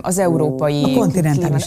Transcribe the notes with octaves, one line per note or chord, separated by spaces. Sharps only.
C3
C4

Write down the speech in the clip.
az európai A kontinentális